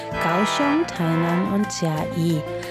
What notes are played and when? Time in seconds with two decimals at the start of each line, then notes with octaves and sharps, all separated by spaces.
0.13 D#3 G3 B4 E5 G#5 G6
0.98 F2 B3 E4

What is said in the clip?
Kaohsiung, Tainan und Chiayi.